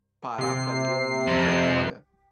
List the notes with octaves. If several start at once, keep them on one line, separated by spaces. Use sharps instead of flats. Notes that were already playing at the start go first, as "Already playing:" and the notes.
C3 C7
F2